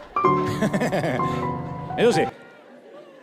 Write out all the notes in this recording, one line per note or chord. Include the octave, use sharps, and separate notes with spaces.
D6
D2 D3 F#3 C6
F#1 E2 B2 C6
B5
F#5
B2 G5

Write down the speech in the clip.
Entonces,